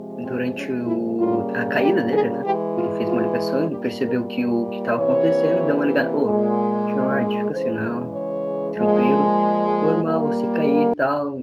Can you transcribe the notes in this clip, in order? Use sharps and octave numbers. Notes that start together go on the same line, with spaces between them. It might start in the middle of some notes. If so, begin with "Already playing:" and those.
Already playing: C3 F3 G#3
C4
C#4
E4
C#3 G3 A#3 F4
G4
G#4
E3 G#3 G4
F4
F4
A#2 G3 A#3 G4
A#4
C3 E3 A#3 C#5
A#2 G#3
C#3 E3 G#3 C5
C#5
A#2 F3 G#3
A#2 G3 A#3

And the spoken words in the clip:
durante o, a caída dele, né? Ele fez uma ligação, ele percebeu que o que estava acontecendo, deu uma ligada. Ô, Sherrod, fica assim, não, tranquilo. Normal, você cair e tal.